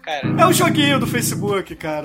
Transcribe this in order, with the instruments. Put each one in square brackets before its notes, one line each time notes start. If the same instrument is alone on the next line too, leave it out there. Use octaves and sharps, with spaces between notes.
[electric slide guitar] A2 C#3 E3 G3 B3 D#4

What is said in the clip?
cara? É o joguinho do Facebook, cara.